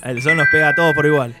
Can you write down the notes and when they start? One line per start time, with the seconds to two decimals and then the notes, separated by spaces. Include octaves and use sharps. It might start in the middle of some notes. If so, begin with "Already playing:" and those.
0.17 D7
0.29 B6
0.40 G6
0.51 B6